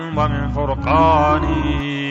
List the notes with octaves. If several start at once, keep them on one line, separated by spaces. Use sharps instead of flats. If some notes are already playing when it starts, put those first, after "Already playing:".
C2 A#2 G3 B3
F1 E2 C#3 E3 C#4
D4
D#4
F4
C#2 B2 G3 B3 E4
D#4
D4